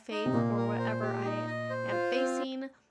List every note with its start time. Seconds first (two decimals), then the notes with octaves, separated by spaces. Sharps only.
0.11 D#4
0.26 C3
0.33 A#2 A#3
0.57 A#4
0.79 C5
1.02 G4
1.25 D#4
1.47 D#5
1.70 C5
1.92 F4
2.15 C4